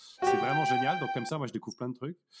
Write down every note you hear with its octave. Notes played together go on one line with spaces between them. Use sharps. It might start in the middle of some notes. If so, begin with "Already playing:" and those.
F#4 G4 G5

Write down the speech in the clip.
c'est vraiment génial. Donc comme ça, moi, je découvre plein de trucs.